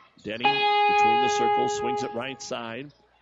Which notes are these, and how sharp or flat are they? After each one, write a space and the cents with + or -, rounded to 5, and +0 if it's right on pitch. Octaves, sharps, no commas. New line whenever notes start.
G#4 -5 G#5 -10